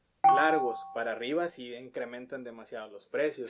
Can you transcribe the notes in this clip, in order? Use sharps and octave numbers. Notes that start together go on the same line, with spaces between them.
G5 C#6